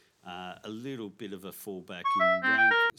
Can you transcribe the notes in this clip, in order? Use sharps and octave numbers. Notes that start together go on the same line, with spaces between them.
C#6
E5
C4
G5
A#4